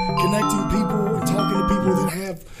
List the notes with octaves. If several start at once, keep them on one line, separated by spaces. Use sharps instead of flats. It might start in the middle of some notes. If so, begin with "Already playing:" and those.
Already playing: F#3 A5
D3
C6
D3
D4 E6
B3
F#3
E3
E3
B3
D4 D6
G3
G3
F#3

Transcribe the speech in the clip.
connecting people and talking to people that have